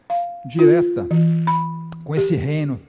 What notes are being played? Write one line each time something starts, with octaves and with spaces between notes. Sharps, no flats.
F5
F4
E3
B5
G4